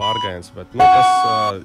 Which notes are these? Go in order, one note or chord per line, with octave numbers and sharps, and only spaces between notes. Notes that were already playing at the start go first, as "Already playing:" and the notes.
Already playing: B5
F#5 C#6